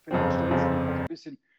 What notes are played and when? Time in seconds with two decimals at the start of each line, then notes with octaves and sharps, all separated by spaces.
0.11 G1 F2 C#3 F3 C4
0.51 G1 F2 C#3 F3 C4